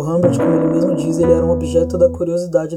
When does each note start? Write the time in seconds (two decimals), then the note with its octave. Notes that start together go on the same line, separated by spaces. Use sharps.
0.23 A2 C3 A#3 C#4
0.39 B3 C#4 D#4 E4 B4 D5
1.23 E2 B3 B4